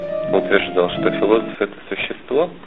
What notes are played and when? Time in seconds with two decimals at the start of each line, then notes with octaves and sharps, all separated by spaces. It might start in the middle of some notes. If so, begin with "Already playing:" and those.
Already playing: F3 D4 F4 D5
0.08 D#5
0.25 C#3 F#3 A3 C#4 F4 D#5
0.60 F5
0.94 C#3 E3 G#3 C#4 E4 E5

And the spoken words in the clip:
утверждал, что философ это существо,